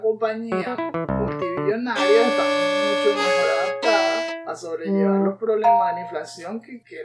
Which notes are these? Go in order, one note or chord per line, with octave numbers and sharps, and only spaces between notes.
F#3
B3
E4
E3
C2
D3
C#5
D3
D4 C#5
G#4 C#5
E4
G3
F5 A#5